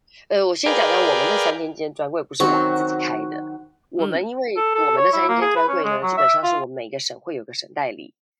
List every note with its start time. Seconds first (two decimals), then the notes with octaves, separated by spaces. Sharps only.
0.66 G#4 A#4 B4 D5 F5 G5
2.40 D#3 F#3 C4 F#4
4.57 A4
4.75 A4
4.97 C#5
5.13 E4
5.29 A#3
5.42 G#4
5.56 B4
5.69 C#4
5.84 G#3
6.03 F#3
6.17 E5
6.43 F4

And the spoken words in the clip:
呃，我先讲一下，我们的三千间专柜不是我们自己开的。我们因为我们的三千间专柜呢，基本上是我们每个省会有个省代理，